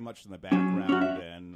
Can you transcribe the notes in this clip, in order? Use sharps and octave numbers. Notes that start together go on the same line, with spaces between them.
F#3 C#4
C#4 F#4
E5